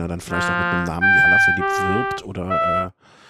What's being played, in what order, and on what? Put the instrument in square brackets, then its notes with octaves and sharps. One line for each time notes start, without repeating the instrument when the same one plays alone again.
[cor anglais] F3
G5
G4
E5